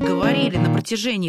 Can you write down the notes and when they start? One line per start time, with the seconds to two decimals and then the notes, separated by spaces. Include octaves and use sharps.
0.01 C#4 A#4
0.23 D3 E3 G#3 C#4
0.55 A#2 D#3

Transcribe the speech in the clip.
говорили на протяжении